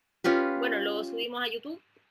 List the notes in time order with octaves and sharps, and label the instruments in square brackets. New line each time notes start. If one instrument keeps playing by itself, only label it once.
[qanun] C#4 F4 G4 B4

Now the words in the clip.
Bueno, lo subimos a YouTube